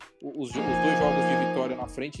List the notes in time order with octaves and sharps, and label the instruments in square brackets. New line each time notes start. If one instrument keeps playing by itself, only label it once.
[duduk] F3 [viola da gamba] A#3 D#4 [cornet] G#5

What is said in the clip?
os, os dois jogos de vitória na frente.